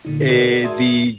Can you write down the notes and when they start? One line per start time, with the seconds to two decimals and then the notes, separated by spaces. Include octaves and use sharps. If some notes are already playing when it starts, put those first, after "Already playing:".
0.05 A#2 D3 D#4
0.29 F#4 G#4 A#4 D5
0.64 E5 A5 C6 D#6 G#6